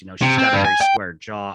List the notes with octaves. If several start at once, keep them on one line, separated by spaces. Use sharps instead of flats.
C3
C4
G2
G#5
G5